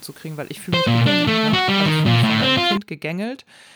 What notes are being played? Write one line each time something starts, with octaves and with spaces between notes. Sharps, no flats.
C5
A#2
D4
A3
F#4
G3
D#3
A#2
A2
C4
F4